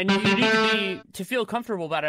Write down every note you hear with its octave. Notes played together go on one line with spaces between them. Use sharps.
G3
G3
A3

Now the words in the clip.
and you need to be to feel comfortable about it.